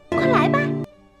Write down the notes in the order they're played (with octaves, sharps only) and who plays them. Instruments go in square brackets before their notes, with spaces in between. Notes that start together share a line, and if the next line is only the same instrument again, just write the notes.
[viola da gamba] A#2 D3 G4 [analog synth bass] F4 [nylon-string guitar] E5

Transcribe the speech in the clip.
快来吧！